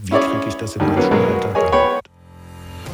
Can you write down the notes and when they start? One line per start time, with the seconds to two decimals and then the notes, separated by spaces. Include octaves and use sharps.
0.11 C#4 E4 G#4 C#5 D5
0.80 D#2 D3 D#3 G3
0.96 F#3 A#3 B3 C#4
1.11 B2 F#3 G#3 A#3 B3 A#4
1.55 G#4 A#4 C#5 D#5 G#5
1.72 B3 C#5 G5 B5